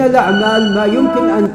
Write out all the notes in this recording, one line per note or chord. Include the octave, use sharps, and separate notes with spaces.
F#6
E4